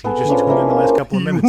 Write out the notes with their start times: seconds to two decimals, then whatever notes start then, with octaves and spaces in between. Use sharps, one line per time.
0.04 B3 G#4 A4
0.29 F3 B3 C#4 D4
0.47 F3 A#3 E4 A#4